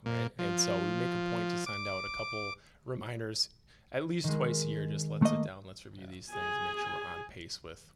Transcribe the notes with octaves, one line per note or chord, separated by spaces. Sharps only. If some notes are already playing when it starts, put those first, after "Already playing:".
A#2
F3
D6
D#3 G#3
A3 A#3 D#5
G#4 G#5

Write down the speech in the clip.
Right. And so we make a point to send out a couple reminders at least twice a year. Just let's sit down, let's review these things, and make sure we're on pace with